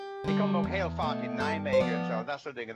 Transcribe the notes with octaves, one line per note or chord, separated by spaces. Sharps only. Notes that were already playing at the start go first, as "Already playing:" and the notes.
Already playing: G4
D3 G3
E2
B2 A3
G2 A4
C5
F3 B3 D5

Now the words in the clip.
ik kom ook heel vaak in Nijmegen en zo. Dat soort dingen.